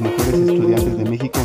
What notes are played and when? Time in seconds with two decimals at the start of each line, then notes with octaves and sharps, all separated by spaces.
0.02 F4
0.33 F3
0.64 F3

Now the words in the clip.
mejores estudiantes de México